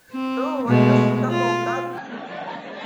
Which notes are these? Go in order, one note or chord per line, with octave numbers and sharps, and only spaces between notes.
C4
B2 G#3 A3
F4